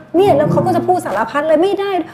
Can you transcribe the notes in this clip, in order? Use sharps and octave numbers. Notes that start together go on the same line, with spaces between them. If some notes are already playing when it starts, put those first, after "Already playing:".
C#3
G#2
D3
F3
A#2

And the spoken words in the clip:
เนี่ยแล้วเขาก็จะพูดสารพัดเลยไม่ได้